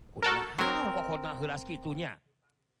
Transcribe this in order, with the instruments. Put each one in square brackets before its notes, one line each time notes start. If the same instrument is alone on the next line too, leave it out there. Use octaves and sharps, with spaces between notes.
[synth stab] F#4 A4 A#4
[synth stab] F#3 [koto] C4 A#4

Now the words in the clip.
kokodahuras gitunya